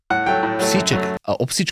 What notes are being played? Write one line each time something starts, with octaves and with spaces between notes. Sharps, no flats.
A2 F#5
F#3 A3 G5
A2
F#3 A3
F#2
F#3 A3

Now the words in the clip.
psíček a o